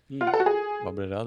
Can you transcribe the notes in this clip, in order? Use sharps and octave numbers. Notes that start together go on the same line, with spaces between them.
F4
F#5
A4
F#4
G#4